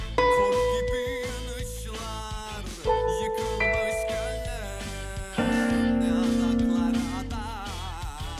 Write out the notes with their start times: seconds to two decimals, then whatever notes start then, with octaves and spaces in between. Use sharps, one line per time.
0.18 B4
2.85 A4 B4 A5
3.60 E5 B6 D7
5.38 A#3 C4 D4